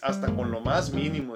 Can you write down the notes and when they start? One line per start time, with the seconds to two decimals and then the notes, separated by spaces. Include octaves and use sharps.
0.09 G3
0.27 G#1 F#2 G#3 A#3
0.65 D#1 A#1 C#3
0.93 F2 D#3 G3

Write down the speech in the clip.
hasta con lo más mínimo.